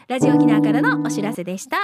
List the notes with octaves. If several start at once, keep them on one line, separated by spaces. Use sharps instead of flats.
D#3 B3 D4